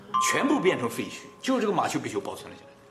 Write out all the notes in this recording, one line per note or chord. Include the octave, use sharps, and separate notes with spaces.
C6 D6